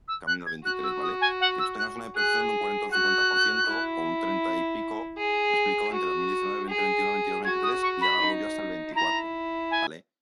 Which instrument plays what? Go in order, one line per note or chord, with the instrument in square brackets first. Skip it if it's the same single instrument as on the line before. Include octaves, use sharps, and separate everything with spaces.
[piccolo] E6
F#6
G#6
[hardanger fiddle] F#4 [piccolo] F#6
[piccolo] E6
D#6
G#5
F#5
E6
F#6
[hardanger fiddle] G#4 [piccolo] F#6
[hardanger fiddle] F#4 [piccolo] F#6
[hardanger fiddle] E4
G#4
F#4
G#4
[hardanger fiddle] F#4 [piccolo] G#6
[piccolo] D#6
C#6
B5
[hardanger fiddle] D#4
[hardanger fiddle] E4 [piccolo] A#5
[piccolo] G#5